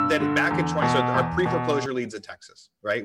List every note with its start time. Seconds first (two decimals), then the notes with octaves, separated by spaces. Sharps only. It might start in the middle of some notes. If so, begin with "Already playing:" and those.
Already playing: G2 E6
0.20 D3
0.51 E2
0.82 B2
1.14 E2
1.46 B2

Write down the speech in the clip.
that back in 20 so our pre foreclosure leads in Texas, right?